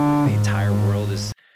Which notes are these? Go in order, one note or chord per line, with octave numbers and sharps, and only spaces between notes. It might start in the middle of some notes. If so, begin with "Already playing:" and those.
Already playing: D3
G#2